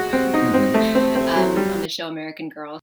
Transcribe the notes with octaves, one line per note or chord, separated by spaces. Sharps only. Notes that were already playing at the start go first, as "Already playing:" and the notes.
Already playing: G#3 F#4
C4
D#4
C4
A3
C4
C4
F#3
G3